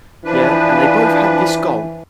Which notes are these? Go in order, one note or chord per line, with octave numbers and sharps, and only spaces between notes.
E3 F3 D4 B4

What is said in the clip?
yeah, and they both had this goal